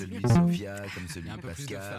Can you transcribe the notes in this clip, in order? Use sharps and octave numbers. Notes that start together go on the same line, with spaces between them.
B2
A#2
F3